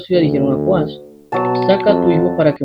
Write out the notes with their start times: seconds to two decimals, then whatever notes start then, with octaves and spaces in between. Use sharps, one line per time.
0.13 D2
1.32 B2 F#3 A5
1.85 F2